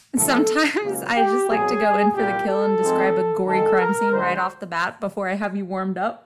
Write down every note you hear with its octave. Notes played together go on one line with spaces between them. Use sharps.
A2 F3 A3 A4
C#2 C#3 F#3 A#3
G4
C2 B2 F#3 G#4
C2 A#2 G3 G4
A4
G#2 F3 G#3 C4
G2 D#3 G#3 A4
A#4
D2 D3 F3 G#3 C5